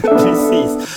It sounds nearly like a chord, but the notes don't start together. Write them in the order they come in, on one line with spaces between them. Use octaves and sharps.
A4 E5 D4 B3